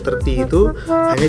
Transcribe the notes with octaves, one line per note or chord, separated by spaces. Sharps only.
B4
C4
D#4
E4